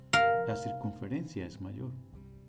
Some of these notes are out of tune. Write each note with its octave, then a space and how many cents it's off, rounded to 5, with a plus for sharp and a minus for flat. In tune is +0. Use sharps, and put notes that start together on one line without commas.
A#4 +0 F5 +0